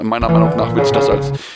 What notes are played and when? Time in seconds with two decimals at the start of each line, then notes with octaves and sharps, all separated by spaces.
0.21 D3
0.29 E3
0.44 D3
0.61 A#2
0.78 C#3
0.91 A#2
0.94 C#3
1.11 C#3